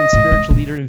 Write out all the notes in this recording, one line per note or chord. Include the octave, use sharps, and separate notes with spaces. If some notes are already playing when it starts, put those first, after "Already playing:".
Already playing: D#5
A2
G#2
A#2